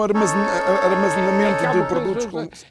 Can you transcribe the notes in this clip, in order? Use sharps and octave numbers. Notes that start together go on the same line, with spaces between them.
C#4 D#4 A4 C#5